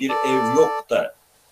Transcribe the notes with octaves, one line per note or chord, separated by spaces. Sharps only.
A4 D5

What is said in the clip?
bir ev yok da